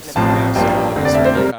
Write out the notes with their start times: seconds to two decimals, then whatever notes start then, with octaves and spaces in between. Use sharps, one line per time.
0.16 A1 A2 F3 C4 A5
0.55 A1 G2 F3 A#3 G5
0.95 F1 F2 D3 A3
1.05 D5
1.14 E5
1.25 C5
1.35 C3 G3 A#4